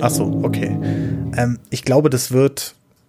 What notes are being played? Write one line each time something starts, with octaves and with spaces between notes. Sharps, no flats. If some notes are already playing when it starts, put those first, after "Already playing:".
Already playing: D#3
A1
A1
G#2
D#3
A1
E1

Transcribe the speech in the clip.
Ach so, okay. Ähm, ich glaube, das wird,